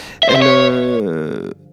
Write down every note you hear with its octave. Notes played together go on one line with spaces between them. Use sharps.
E5
C5
E5
C#5